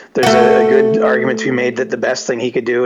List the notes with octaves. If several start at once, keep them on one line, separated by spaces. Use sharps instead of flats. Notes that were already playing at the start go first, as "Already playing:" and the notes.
A3 F#4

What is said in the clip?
there's a, a good argument to be made that the best thing he could do